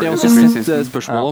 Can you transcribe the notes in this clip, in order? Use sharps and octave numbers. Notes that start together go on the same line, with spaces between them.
F4
D#4
A#3